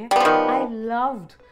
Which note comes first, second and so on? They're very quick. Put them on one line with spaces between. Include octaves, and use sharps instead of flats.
G3 B3 F3 D#3